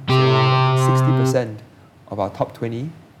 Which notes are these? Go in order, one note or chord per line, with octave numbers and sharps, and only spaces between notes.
C3 G4